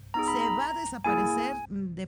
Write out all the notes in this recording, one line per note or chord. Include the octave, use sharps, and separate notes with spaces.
B3 D#4 G#4 A#5
B5
A#5
A#3 E4 G#4 G#5